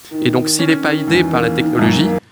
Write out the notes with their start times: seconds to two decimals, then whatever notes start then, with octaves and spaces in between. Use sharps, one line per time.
0.11 D#3
0.35 D#3
0.59 C#4
0.83 D#3
1.08 E2
1.31 A#3
1.56 D#3
1.79 F#2
2.04 A#3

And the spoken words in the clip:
Et donc s'il n'est pas aidé par la technologie,